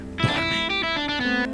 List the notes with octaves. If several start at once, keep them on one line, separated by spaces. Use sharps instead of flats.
E4
D4
E4
G4
E4
D4
D4
B3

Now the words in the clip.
dormem.